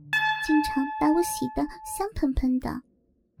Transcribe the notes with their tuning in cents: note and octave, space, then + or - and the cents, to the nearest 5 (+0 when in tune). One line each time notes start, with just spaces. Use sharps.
A5 -30